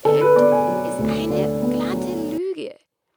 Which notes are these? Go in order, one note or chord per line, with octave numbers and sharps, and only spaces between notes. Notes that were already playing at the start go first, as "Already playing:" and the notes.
D3 A4
B4
B3 D5
G#5
F#3
D2
D3
B3
F#3